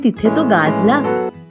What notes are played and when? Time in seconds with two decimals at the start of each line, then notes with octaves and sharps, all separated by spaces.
0.25 A2 E3 G#3 C#4
0.65 A2 E3 G#3 C#4
1.04 F#3 B3 F#4 A4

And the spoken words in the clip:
तिथे तो गाजला.